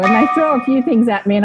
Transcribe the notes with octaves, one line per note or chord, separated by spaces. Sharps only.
F#5 D6 D#6 A#6 C#7 D#7